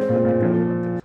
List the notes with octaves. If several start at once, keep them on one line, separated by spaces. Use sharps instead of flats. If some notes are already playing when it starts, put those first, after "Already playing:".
Already playing: G#3 C4
A#2
A#2
F3